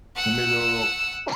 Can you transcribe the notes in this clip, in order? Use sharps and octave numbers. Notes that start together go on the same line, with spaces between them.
F#5 E6